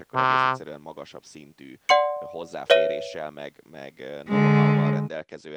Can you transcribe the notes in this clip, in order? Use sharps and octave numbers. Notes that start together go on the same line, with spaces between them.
C3
D5 F#5 C6 C#7
B4 C#5 E5 D#7
D3 G#3